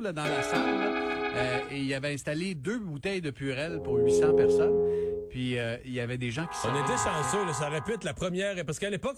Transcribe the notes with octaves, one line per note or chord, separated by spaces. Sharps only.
D4 G#4 C5 E5 F#5 G#5
C4 E4 D6
F2 G#4
G#3 A#3 B3 G4 G#4 B5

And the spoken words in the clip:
là, dans la salle. et il y avait installé deux bouteilles de Purel pour 800 personnes. Puis euh, il y avait des gens qui On était chanceux, là, ça aurait pu être la première, parce qu'à l'époque